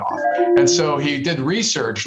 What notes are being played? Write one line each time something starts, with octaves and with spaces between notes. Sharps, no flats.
D#4
D5
F5
C5
F4